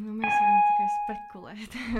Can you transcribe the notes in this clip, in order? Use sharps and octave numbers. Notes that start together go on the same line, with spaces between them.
G#5